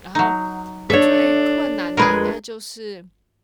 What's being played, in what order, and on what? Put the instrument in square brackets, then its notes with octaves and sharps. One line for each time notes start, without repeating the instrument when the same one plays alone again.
[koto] F#3 D#4
[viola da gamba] D4 [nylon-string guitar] A4 C#5 [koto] E5
[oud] F2 G#3 B4 [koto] G#4 A#4